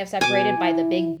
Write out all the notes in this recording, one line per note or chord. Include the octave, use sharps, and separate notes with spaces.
B2 G#5 D6
E4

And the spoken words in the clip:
of separated by the big